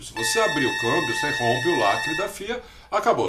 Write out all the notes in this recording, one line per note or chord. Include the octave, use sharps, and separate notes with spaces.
A5 A#6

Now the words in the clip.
Se você abrir o câmbio, você rompe o lacre da FIA, acabou.